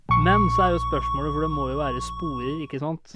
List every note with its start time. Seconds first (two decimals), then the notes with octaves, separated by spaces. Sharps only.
0.09 A#1 C#6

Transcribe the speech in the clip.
Men så er jo spørsmålet, for det må jo være sporer, ikke sant?